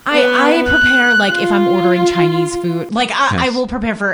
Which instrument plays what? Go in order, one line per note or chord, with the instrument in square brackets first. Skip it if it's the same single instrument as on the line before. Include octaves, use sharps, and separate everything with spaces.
[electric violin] B3 B4
F#6
F4